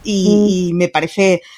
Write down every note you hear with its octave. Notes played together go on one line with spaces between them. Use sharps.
G#3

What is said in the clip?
Y, y me parece